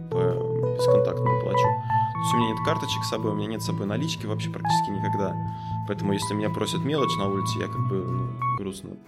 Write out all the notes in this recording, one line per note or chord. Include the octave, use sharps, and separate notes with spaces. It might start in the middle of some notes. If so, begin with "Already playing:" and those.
Already playing: E3
B2 A4
B2 A4
B2 B4
B4
B2 C#5
B2
B5
B2
B5
A2 A5
A2 A5
E3 C#6
C#6
E3 B5
A2
A2
E3
A2
E3
E3
A2
E3
G#5
E3 A5
A2
E3
A2
A2
E3
A2 B5
E3
E3
E3 C#6
A2
A2
B2
B2
B2
C#6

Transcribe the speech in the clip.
по бесконтактную плачу. То есть у меня нет карточек с собой, у меня нет с собой налички вообще практически никогда. Поэтому если меня просят мелочь на улице, я как бы ну, грустно